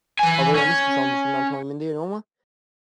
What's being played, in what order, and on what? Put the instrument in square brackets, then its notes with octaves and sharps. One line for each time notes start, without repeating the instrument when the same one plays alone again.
[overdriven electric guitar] E3 G#5
C#4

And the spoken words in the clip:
aday olmuş mu şu an bu filmden tam emin değilim ama